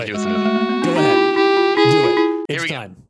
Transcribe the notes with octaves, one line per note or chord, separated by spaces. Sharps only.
G#3 F#4
A3
G#3
A3
A#3
B3
D4
D#4 G4
F4
E4
E4 G4
F4
E4 G#4
F4
E4